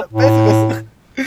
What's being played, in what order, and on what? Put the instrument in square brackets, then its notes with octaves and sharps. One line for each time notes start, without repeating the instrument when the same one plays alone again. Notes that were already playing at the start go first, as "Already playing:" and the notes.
[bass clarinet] A2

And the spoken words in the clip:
பேசு பேசு.